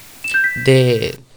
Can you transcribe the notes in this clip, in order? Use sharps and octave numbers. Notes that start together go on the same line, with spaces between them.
E7
G6
B6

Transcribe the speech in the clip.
de